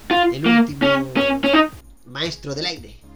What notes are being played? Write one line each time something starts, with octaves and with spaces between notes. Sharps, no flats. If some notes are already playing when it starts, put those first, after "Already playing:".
F4
A#3
C#4
C#4
C#4
D#4